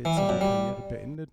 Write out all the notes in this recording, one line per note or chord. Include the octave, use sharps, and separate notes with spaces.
E3
G3
F#2
G3